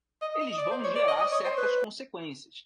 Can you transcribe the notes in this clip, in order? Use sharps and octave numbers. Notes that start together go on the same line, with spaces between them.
D#5
D#5
D5
C5
C#5
D5
D#5
D#5
C#5
C5
B4